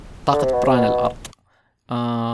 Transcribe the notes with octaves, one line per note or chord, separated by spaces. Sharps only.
D3
C3
B2
C3
B2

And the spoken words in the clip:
طاقة برانا الأرض.